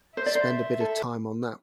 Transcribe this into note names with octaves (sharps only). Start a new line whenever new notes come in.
C5 E5
D5
C5
A4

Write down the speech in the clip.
spend a bit of time on that.